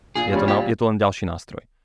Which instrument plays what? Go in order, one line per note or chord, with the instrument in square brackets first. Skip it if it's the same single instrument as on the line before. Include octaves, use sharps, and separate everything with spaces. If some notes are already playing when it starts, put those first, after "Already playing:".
[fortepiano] A#2 [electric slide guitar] G#4
[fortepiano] G3 C#4 F4
[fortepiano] A#2 [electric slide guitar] G4